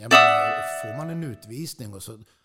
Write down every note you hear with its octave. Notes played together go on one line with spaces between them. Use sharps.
D5 E5 F#5 D#6